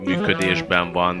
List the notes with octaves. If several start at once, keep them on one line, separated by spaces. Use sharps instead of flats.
C#4
F3
G#3
D#3
E3